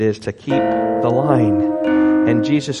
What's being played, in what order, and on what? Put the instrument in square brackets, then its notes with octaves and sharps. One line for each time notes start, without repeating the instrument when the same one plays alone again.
[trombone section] A#2 A3 [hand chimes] E4 C5 F5
[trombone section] D#4
[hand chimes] C4 C5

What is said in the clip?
is to keep the line and Jesus